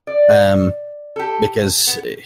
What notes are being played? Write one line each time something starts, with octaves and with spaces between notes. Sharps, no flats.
D5
G4 A4
B3